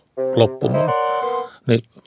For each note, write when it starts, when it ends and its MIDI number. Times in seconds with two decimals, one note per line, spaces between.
0.17 0.53 48
0.61 0.72 36
0.74 0.87 63
0.74 0.87 64
0.74 0.87 72
0.88 1.22 70
0.88 1.22 73
0.88 1.22 74
0.88 1.22 78
0.88 1.22 84
1.22 1.41 58
1.22 1.41 59
1.22 1.41 84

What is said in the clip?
loppumaan. Niin